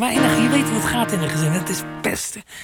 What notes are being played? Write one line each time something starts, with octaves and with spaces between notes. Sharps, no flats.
A#2 D#3 D4 D#4 F4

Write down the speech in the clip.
Maar enig, je weet hoe het gaat in een gezin. Het is pesten